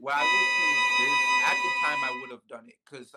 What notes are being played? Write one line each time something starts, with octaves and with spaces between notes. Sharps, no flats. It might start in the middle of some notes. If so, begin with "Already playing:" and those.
B5 D#6